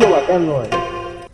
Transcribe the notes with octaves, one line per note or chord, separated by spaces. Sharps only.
C#3 D4 G#4 F5 B5
F4 C5